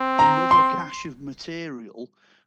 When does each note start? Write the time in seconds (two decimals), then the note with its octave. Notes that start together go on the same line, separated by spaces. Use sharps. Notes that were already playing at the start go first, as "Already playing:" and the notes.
Already playing: C4
0.19 A#5
0.51 C6